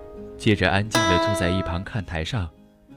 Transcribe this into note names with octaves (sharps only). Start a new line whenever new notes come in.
E4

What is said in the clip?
接着安静地坐在一旁看台上。